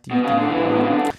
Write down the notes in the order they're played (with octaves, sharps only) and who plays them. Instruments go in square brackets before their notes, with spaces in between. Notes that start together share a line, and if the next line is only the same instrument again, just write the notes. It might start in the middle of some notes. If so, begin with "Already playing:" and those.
[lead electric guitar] B2
C#3
D3
E3
G#2
A2
B2
C#3
D3